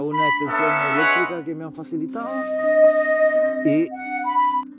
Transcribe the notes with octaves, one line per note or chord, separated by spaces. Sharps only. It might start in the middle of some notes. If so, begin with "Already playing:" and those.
B5
A#3 B3 C#4 A4 E5
G#3 B4 C#5 D#5 E5 F#5
D#5
F#5
B5